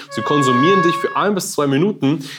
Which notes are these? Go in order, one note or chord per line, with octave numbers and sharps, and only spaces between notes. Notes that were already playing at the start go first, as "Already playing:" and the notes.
C#5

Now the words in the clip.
Sie konsumieren dich für ein bis zwei Minuten.